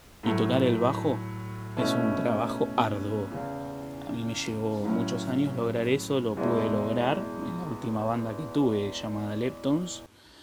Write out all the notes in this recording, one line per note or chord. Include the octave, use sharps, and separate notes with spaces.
A2 F#3 A3
B2 A3 C#4 E4
E2 C#3 E3
A2 F#3 C#4 E4
E2 B2 G#3 B3 E4